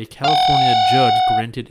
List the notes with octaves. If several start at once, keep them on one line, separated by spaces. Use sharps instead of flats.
F5 F#5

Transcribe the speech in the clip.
a California judge granted